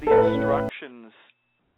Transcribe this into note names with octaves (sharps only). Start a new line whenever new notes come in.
A4
A2 B4
C#4